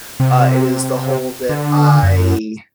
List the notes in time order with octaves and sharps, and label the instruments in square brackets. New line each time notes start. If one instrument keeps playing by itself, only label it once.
[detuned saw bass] C3
D3
F#2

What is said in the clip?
Uh, it is the hole that I